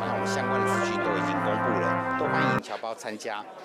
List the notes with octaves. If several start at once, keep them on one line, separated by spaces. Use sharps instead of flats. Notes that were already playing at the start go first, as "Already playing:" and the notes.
Already playing: A2 G3
G4
G4
F4
A2 F3 D4
C4
C3 D#3 G3